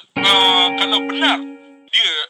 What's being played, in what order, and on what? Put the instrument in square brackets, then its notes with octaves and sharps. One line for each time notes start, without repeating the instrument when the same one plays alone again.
[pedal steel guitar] C#4 A#4 G5 A#5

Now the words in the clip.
uh, kalau benar dia,